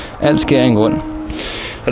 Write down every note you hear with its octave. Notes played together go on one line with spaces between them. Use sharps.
D#4
D#4
D#4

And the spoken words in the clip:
alt sker i en grund. Har